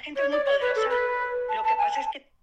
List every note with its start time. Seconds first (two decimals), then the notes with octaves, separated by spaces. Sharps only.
0.15 C#5
0.31 D5
0.45 C#5
0.61 B4
0.75 A4
0.89 B4
1.48 A5
1.63 A5
1.78 G#5
1.93 A5